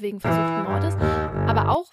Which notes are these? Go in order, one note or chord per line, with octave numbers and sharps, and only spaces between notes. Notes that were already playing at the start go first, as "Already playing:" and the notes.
E3
G2
D#2
G1